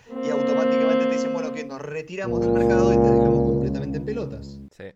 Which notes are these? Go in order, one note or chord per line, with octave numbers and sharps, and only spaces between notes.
A#3 C4
C#2 A#2